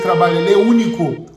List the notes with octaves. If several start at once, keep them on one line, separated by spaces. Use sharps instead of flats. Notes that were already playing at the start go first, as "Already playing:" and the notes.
Already playing: A#4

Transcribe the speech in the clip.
trabalho, ele é único.